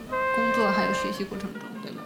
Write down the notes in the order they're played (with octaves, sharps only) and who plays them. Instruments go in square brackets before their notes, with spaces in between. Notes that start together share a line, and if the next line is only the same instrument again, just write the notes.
[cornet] C5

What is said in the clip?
工作还有学习过程中，